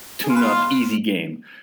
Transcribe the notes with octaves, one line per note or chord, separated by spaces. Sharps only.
G#4
F4
B4
F4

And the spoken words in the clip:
tune up easy game